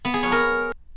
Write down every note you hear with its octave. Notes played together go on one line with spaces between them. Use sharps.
B3
G#4
C#5
A#4